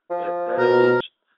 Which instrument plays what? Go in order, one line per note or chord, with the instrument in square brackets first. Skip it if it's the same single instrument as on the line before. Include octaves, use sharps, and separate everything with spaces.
[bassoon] F3
[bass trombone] B2 [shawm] A#4